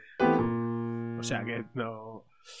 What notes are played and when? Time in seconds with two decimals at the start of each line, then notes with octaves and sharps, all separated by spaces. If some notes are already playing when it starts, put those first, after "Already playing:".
0.20 E3 A3 B3 C4 G4 B4
0.39 A#2